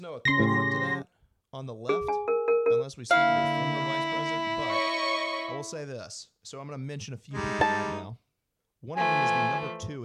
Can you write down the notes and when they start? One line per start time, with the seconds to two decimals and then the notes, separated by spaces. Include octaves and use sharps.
0.25 C#3 C#4 C6 A#6
0.39 A2 G4
1.89 G#4
2.08 G#5
2.28 A#4
2.48 A#4
2.66 A#4
3.11 D3 A#3 E4 F5
4.66 C#5 D#5 C#6
7.34 G3 G#3 D#4
7.61 A5
8.96 E3 F3 A3 G#5